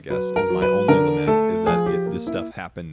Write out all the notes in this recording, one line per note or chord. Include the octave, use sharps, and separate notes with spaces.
F#3 B4
A#4
F#3
B4
D3 A#4
A3 A4
F3 G#4
G4
A#3
E4